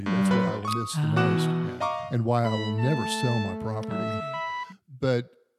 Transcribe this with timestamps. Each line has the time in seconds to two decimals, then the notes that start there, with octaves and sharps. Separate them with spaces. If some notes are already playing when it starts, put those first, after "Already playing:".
0.06 G2
0.31 F#2 B4 B5
0.65 C#6 D#6
1.16 B2 F#4 F#5 D6 F#6 E7
1.81 D#5 F5 A#5 C#6 D6
2.45 A3 B5
2.80 A5
3.88 E5
4.34 B5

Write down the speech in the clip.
That's what I will miss the most, Yeah. And why I will never sell my property. Okay. But